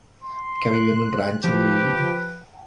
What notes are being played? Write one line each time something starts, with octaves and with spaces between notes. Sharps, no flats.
C6
F#6
F3 G4 B4